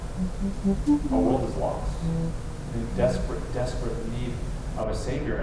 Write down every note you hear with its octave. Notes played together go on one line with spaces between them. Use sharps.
F#3
G3
G3
D4
D4
C4
E3
F#3